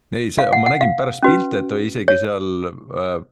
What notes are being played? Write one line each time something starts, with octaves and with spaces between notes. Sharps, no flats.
F5
F#5
F#5
F5
C#4 F#4 B4
C#5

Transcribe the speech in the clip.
ei, see, ma nägin pärast pilte, et isegi seal äh,